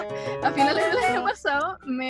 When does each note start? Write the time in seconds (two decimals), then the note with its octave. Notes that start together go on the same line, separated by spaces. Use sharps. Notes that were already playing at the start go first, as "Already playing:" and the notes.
Already playing: G#3
0.09 C#3
0.26 C#3
0.42 E3
0.58 D4 G#5
0.75 G#4 E5
0.91 G#3
1.02 F#5
1.08 B3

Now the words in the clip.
a finales del año pasado me...